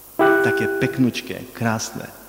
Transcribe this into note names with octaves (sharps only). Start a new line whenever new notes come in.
E4 G4 F#6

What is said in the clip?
Také peknučké, krásne,